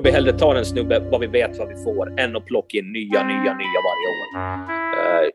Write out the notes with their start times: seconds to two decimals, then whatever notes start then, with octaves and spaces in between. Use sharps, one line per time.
0.03 B1 F#2 C#4 F4 D5
3.11 C4
3.64 B5
4.02 A#5
4.33 F#2
4.67 E4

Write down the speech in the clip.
vi hellre tar en snubbe vad vi vet vad vi får, än att plocka in nya, nya, nya varje år. Uh,